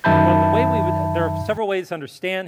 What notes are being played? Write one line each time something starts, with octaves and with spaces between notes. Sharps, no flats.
F#2 D#3 E5 A5 B5 G6